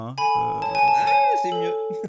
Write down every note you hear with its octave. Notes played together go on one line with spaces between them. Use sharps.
A4 G#5 B5
C#5 A5
G#5
A5
C#5 G#5
A4